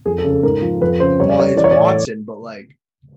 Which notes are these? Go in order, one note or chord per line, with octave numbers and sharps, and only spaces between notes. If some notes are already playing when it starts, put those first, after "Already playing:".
F2 G#4
A4
C#3
A4
G#2 A#4
F3
F2 B4
C#3 C5
G3 C#5
D5
G3 C#5
E3 D5
C#5
D5
A2